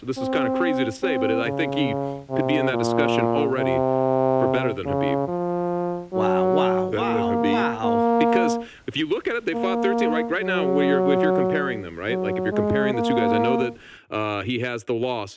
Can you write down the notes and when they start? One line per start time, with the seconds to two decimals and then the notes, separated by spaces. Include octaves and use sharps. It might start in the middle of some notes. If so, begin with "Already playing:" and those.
0.17 C4
1.03 C4
1.45 C#3
2.30 C3
2.73 A#2
3.58 C3
4.86 C#3
5.28 F3
6.13 F#3
6.98 A#3
7.84 A#3
9.54 A#3
10.39 F#3
12.09 F#3
12.52 G#3
12.94 A#3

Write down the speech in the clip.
This is kind of crazy to say, but I think he could be in that discussion already for better than Habib. Wow, wow, wow, wow. Because if you look at it, they fought 13. Right, right now, where you're, if you're comparing them, right? Like if you're comparing the two guys, I know that uh, he has the loss.